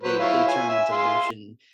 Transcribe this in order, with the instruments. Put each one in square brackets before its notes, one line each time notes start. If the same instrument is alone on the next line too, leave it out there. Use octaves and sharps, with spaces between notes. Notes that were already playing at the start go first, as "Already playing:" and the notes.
[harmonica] F#3 B4 C5
E4 F4 C#5
G#5
E5
G#4 F5 C6